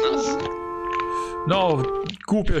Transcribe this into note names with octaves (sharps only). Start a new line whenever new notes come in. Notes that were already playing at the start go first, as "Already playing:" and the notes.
Already playing: A4
C#4
C#4
F4
G4